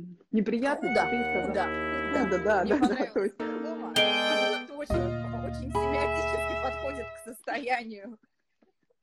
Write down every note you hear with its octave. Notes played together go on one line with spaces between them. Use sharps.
D#2 F#5
E4
A#3 D#4 A4
G#3 B3 A4 D5 G5 D7 G7
D2 A#2 F4 D#5
G#4 E5 B5